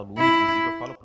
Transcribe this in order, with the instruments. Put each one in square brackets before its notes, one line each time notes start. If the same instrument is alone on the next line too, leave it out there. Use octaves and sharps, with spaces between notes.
[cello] E4